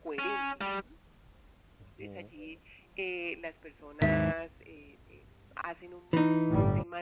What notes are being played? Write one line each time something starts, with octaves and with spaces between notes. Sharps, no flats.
C#4
G3
D#2 G#2 D#3 E5
E3 D#4
G1 A2 G3